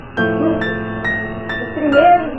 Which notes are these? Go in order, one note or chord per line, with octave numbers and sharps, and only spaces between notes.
A2 F3 A3 G6
A6
A#6
A6
F6